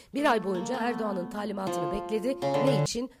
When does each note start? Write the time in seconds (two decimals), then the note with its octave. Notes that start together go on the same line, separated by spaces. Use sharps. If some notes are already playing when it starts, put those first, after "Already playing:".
0.18 A3
0.54 A#3
0.74 A3 B3
1.67 F3
2.42 C#3
2.54 D3
2.67 D3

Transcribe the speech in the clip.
Bir ay boyunca Erdoğan'ın talimatını bekledi. Ne için?